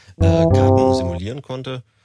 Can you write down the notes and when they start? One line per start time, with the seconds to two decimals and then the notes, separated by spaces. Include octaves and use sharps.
0.21 F#2 E3
0.51 G2 C3